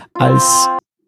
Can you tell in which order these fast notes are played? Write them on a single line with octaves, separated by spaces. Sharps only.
F4 C5 C4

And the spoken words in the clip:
als